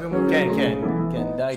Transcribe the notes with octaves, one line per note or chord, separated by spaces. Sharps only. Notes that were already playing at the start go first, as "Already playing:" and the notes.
F#3 C#4 G#4
F#3
A3 C#4 G#4
C#3
E3 B3 E4 A4
E3
B3 D#4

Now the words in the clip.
יום רביעי. כן. כן, כן, די.